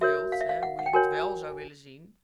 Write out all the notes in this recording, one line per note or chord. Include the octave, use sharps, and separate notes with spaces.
F#4 A#4 C#5 E5
F5
E5
F5
F#5
F#5
G5
F#4 A#4 C#5 G#5